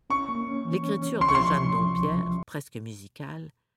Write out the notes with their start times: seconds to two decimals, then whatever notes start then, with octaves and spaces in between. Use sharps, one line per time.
0.10 C#4 C#6
0.28 A#3
0.47 C#4
0.65 E3
0.83 C#4
1.02 C#4
1.20 C#2 C6
1.28 C#6
1.35 F3 C6
1.58 C3
1.76 F3
1.95 C#2
2.13 F3